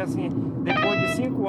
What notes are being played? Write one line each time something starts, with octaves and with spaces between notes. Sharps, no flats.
G5
D#5
E5